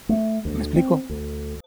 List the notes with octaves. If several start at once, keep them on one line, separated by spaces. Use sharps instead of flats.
A3
D2
C4
D2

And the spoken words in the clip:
¿Me explico?